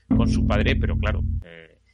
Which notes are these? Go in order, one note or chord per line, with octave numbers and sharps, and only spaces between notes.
E1 A#1 A3 C4